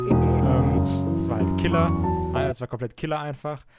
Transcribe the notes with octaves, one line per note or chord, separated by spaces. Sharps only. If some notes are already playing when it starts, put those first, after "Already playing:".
Already playing: B2 D#6
E1
C#3
F#2
E3
F#2
E2 C#6
F#3 A5
B2 E5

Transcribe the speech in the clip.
ähm, das war halt Killer. Ah, es war komplett Killer einfach.